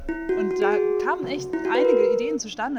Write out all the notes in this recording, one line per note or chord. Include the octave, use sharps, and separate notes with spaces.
E4
F#4
F#4
G#4
F#4
E4
F#4
B4
A#4